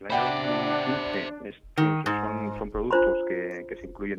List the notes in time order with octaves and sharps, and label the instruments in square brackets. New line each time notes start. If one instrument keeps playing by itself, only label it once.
[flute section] D4 [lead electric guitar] C5 E5 [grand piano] F#5 G5 B5
[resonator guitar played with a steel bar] D#3
G#2
[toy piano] D4 F4 C5 A#5 B5